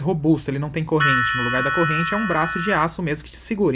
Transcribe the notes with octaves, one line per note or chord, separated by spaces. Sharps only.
C#6 E6 F#6 A6 A#6 D#7